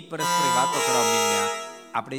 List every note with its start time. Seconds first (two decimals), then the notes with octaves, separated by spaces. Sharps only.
0.20 F3 B5
0.73 G#4 A#4 E5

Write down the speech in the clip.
પરસ્પર વાતો કરવા માંડ્યા. આપણે